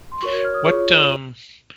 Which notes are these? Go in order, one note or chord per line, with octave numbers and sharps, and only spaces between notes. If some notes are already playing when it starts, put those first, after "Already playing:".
C6
F#4 A#4 C#5 C#6
G#6
F6
D#6
F4 G#4 C#5 C#6